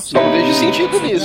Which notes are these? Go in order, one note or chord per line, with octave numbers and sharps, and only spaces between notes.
D2 D#4 F4 G4 B4 C#5 E5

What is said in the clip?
Só não vejo sentido nisso.